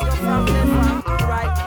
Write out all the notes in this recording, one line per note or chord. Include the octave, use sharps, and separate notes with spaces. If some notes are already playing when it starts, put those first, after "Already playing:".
F#3 A#3
B3 C#4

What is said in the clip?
you from left right